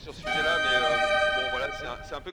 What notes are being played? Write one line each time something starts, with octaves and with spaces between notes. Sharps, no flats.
D#5 G5